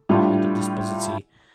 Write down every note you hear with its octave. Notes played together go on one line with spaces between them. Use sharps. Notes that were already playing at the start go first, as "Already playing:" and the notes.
A2 G3 D4 F4